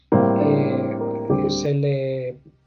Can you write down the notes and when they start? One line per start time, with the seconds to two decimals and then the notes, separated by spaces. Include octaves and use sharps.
0.12 A2 G3 A#3 C4
0.40 D4
0.70 C4
1.01 A#4
1.29 D2 D3 G3 C4 G4
1.44 G4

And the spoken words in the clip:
eh, se le